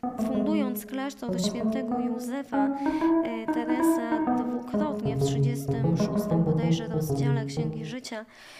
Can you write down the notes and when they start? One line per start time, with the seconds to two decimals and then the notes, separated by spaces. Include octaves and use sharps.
0.03 B3
0.19 A3
0.35 G#3
1.29 F#3
1.44 G#3
1.60 A3
1.91 B3
2.54 C#4
2.86 D#4
3.01 E4
3.48 D#4
3.69 D#4
3.80 E4
4.12 D#4
4.27 B3
4.74 G#3
5.05 C#3
5.21 C#3
5.68 C#3
5.84 E3
6.00 G#3
6.15 G#3
6.31 E3
6.47 D#3
6.63 E3
6.94 D#3
7.09 C#3
7.57 D#3